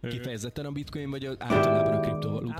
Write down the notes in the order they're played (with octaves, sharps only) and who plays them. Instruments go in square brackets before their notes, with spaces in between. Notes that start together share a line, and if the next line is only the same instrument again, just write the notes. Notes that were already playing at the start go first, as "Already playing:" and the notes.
[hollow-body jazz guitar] D#3 G#3 B3 [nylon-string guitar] E4 F#4 G4 [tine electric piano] D5 D6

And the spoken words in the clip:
Kifejezetten a bitcoin, vagy általában a kriptovaluták?